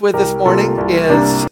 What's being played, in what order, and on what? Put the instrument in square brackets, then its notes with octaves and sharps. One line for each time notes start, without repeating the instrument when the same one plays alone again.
[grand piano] C2 G4 A#4
C3 G3 A#3 F4 A4
C2
C3 G3 A#3 D4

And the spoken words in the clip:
with this morning is